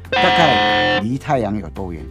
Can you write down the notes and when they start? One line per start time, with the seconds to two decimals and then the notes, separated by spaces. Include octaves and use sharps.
0.13 C5 F#5